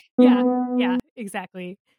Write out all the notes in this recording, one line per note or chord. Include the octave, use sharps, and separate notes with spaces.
B3